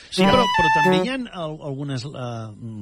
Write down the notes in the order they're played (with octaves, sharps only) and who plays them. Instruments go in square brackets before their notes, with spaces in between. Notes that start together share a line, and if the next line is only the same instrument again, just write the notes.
[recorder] F#3
[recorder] G3 [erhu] B5
[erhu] A5
[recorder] F#3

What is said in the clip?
Sí, I però, els- però també hi ha al, algunes uh,